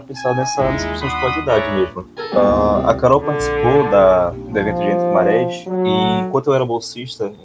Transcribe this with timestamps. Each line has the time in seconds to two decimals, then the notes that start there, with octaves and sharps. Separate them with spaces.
0.15 G#5
0.57 G#3 D#4 E4
1.01 D4 F#5 B5 C6 D#6
1.48 G#4 B4 C#5 D5 E5 A#5
2.17 A4 A#4 G#5
2.32 E2 G2 A#2
2.74 C2
3.21 D3
4.50 F3
5.67 F#3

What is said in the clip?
pensar nessa, nessa questão de qualidade mesmo. Uh, a Carol participou da, do evento de Entre Marés, e enquanto eu era bolsista,